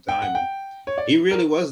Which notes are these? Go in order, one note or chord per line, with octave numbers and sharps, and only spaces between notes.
G5
F#5
G5
C#5
D5
A#4